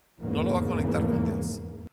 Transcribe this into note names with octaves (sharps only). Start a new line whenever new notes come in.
F1 E2 G#2 C#3 A#3